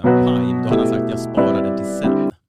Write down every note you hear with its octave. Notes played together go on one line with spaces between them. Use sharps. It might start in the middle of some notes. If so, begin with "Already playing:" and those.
B2 F#3 B3 F#4 B4
B2 A3 E4 G4
G3 C4 E4 B4 D5
D3 G3 C4 E4